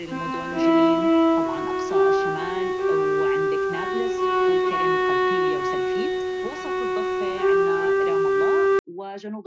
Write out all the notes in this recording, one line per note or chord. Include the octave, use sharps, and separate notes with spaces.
C4
E4
E4
F#4
G4
F#4
G4
F#4
F#4
F#4
F#4
F#4
G4
G4